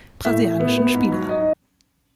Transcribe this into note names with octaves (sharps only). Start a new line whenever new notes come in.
A2 E5
A2
B3
B3
G#2
F#3
D#4 D#5